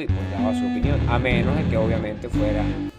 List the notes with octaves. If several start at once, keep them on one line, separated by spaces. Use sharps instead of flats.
F#2
B3
A1 D2 A2 C#3
E1 A1 F2 G#3
G1 D4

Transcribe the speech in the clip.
y pues daba su opinión, a menos de que obviamente fuera